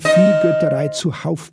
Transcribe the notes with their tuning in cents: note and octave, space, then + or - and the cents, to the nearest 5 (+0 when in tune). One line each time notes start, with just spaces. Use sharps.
F3 +0 D#4 +5 D#5 +0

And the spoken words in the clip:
viel Götterei zuhauf